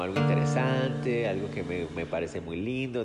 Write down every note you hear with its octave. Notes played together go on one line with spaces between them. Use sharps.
D3 A#3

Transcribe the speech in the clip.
algo interesante, algo que me, me parece muy lindo,